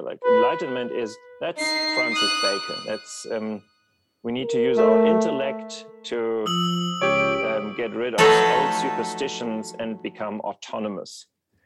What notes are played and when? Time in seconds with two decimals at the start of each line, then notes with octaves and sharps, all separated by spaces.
0.24 B4
1.57 D#4 C7
2.13 D#6 F#6
4.43 A#4
4.77 A3
6.46 F3 D#6 E6 F#7
7.02 C#2 G4 C#5 D7
8.18 F3 F#3 A3 D#4 A4 B4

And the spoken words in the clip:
Like enlightenment is that's francis bacon. That's um, we need to use our intellect to um, get rid of old superstitions and become autonomous